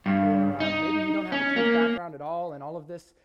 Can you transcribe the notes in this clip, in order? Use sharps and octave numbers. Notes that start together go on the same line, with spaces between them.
G2
D#4
C#4
A#3